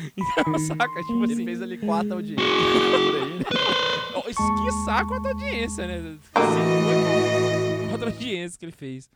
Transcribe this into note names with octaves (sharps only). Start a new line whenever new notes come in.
B5
D#3
C6
A#3
G#3
F#4 G#4
B4 C5
D#2 G#3 A5 C#6
A2 D3 E3 A3 A#3 F#4 G4 D#5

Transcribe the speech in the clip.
Então, saca? Tipo Ele assim. fez ali quatro audiências, né? Por aí, né? Ó, Esquiçar quanto audiência, né? Se foi, quanto, quanto audiência que ele fez.